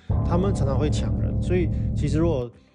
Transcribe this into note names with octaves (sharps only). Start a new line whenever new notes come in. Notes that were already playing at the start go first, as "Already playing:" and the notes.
D1 C2 G#2 D3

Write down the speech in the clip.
他们常常会抢人。所以其实如果